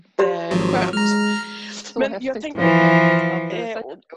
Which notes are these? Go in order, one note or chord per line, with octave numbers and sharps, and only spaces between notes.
G4 D5 C6
G#1 F3 F#3
G#3 A#5 F6
E3 F3